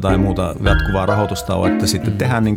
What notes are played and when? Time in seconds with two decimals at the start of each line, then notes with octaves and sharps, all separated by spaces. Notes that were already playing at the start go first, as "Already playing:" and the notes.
0.08 A1 C#4 D#4 G4
0.66 G1 D2 D#3 F6 G6 G#6
1.08 B4 E5 F5
1.63 A3 C#4 D#4 F4
2.25 A4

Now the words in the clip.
tai muuta jatkuvaa rahoitusta ole, että sitten mm. tehdään niin